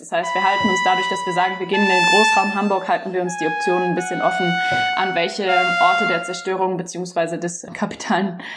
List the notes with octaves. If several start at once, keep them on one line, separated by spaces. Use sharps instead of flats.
B5
A5
G#5
F#5
F5